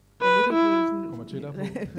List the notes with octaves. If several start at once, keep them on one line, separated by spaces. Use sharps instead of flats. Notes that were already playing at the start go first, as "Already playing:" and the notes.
B4
E4